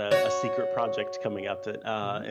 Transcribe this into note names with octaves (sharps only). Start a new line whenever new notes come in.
F#4 C#5